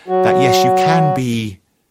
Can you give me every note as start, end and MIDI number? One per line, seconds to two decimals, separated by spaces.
0.08 1.15 54
0.08 1.15 66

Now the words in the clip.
that yes, you can be,